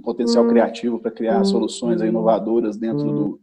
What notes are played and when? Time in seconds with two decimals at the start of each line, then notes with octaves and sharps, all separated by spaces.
0.23 A#3
1.30 G3
1.84 F3
2.92 D3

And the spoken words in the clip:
potencial criativo para criar soluções inovadoras dentro do,